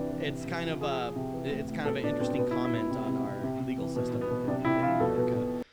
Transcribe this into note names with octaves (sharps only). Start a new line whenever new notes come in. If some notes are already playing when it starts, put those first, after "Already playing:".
Already playing: C3 E3 D4
E3
C3
C3
F3
F3 G#4
F3
C3
E3
A2
A2
B2 A4
B2 D4
B2 C4
B2 B3
E4
B2
E4
B2
E4
C3
C3
C3
C3
C3
E3
B2
B2
B3
B2
C3 D4
C3 E4
F3 F4
B2 A4
B2
B2